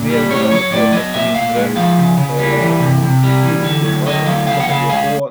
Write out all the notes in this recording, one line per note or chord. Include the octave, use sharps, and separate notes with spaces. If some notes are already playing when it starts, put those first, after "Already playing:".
Already playing: A#2
G3
A2 C#5
F#3 C#5
A2 D5
F#3 D#5
A#2 E5
A#2 F5
G#3
F3 F5
C#3
C#3
G3
E3
C3
C3
G3
E3
D3
F#3
D3 D#5
F#3 F5
C#3 F5
F#5
C#3 F5
G#3 F5